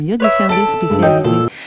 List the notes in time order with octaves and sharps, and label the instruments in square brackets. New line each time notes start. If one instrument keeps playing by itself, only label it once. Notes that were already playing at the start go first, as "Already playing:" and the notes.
[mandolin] B4 C#5 E5
[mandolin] A4 [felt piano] A5 D7
[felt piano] G2 G#3
[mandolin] D#4 [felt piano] F#4 C#5 G5
[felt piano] A#2 [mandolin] A4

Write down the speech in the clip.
Il y a des services spécialisés